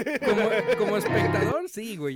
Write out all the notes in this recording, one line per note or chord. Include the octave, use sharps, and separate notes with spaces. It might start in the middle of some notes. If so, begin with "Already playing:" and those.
E3 B3 A#4
G2 C3 E3 D#4 F4 F#4